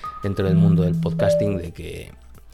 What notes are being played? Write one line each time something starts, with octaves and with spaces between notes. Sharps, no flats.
D#6
E3
D5